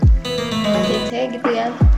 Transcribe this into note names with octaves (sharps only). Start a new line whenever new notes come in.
B3
A#3
A3
G#3
F#3
B3
B3